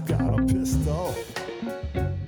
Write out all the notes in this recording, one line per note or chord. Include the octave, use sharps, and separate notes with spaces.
C4
A2
C4